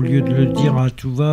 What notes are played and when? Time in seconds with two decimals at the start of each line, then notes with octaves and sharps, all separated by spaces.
0.03 E3
0.21 C4
0.38 E3
0.56 A3